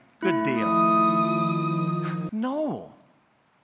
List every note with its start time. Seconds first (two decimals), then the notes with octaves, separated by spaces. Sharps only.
0.22 A3 E4
0.57 D#3 F3 D#4 D#6